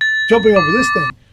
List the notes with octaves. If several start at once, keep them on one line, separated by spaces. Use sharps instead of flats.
A6
D6